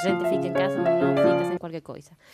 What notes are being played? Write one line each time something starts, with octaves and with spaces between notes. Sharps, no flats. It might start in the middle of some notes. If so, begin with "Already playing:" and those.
Already playing: F5
F3
E5
C#3
C#3 C#5
F3
E5
C#3
D5
F3